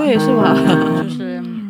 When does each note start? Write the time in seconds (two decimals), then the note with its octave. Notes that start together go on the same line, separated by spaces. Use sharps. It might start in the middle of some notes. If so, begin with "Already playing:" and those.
0.15 D#3
0.40 C3
0.64 D#3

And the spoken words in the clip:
对，是吧？就是，